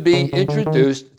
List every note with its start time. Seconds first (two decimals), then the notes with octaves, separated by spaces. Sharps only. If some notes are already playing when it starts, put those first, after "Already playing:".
0.13 C#3
0.33 C#3
0.48 D3
0.66 D#3